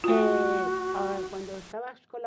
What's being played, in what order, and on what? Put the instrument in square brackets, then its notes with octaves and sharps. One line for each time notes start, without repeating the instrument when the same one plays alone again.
[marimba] A3 F4 [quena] F#4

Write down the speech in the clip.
Eh, cuando estabas